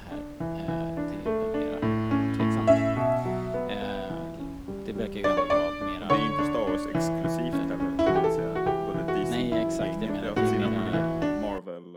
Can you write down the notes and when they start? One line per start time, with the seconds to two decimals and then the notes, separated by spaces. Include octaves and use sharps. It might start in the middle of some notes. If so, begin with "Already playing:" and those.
0.11 D4
0.40 E3
0.68 E3
0.97 D4
1.26 A3
1.54 D4
1.82 A2
2.11 C#4
2.40 A2
2.67 C#4 E5
2.96 B2
3.25 F#3
3.54 B3
3.82 B3
4.10 E3
4.39 C#4
4.68 G3
4.95 G3
5.24 D4 D5
5.37 C#5
5.50 D4 D5
5.81 D4
6.10 D3 C#5
6.39 D4
6.67 D4
6.95 E3
7.24 E3
7.53 C#4
7.80 C#4
7.99 E4
8.06 E3 F#4
8.16 G4
8.24 A4
8.38 E3
8.55 F#4
8.66 E3 G4
8.94 E3
9.08 F#4
9.23 E3
9.51 E3 E4
9.80 E3
10.09 D4
10.36 A2 F#4
10.65 A2
10.93 E3
11.22 D4